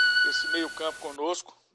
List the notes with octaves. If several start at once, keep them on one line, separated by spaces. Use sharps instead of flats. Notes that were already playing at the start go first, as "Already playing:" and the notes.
Already playing: F#6